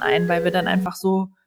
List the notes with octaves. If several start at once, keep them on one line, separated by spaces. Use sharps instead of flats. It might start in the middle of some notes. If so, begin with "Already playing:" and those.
G#4
B4
F#3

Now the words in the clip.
ein, weil wir dann einfach so